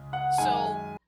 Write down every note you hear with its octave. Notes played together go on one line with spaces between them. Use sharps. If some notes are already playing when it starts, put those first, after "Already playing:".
Already playing: C#2 C#3 G#3
F#5
F#2 D#3 G#3 G#5